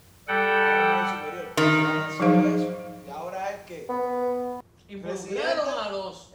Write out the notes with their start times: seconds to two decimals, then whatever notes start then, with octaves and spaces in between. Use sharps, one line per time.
0.28 G3 A4 F#5 G5
1.57 D#3
2.20 F3 F#3 D#4 G#4 C5 F5
3.89 B3